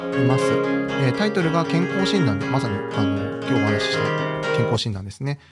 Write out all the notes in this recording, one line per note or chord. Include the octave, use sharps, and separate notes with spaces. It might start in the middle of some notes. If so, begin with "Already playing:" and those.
Already playing: F3 G#3 C#4
C#3 C#5
C5
F3 G#3 C#4
A#4
C#3 G#4
G3 A#3 C#4 G#4
C#3 G4
G3 A#3 C#4 G4
C#3 G4
G#4
G3 C#4
A#4
C#3 A#4
G3 C#4 G#4
A#2
G#3 C#4
A#2
G#3 C#4
G#4
C3 G4
G#4
D#3 G3 F4
G4
C3
D#3 G3 A#4